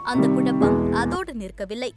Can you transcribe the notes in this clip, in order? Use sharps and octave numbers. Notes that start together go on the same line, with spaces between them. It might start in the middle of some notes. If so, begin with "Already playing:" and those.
Already playing: C#6
C3 D#3 G3
E2 B2 G#3